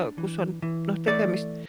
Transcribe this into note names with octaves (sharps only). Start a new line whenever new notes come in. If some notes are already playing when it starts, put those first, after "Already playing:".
Already playing: D4
E3
E3
A3 D5